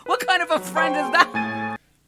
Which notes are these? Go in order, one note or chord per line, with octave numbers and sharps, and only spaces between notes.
B4
F#3
C5 C#5 G5 G#5 C6 C#6
A#3 G#4
A2 A3 G#5 G#6 A6 D#7